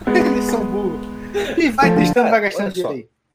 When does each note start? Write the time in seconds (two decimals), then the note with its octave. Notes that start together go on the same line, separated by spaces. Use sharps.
0.07 G#3 B3
1.82 F3 A3
1.96 D3 F3